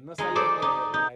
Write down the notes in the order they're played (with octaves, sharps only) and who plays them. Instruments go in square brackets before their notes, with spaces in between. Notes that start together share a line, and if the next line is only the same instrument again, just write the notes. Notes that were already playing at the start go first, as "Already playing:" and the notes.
[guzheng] G#3 D#4
[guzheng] A4 C5 D5 [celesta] D6 D#6
[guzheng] D#4
[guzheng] D#4 [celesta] G6